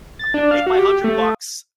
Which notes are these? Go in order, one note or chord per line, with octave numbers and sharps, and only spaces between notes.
A6
D4
F5
F#4
G4
A3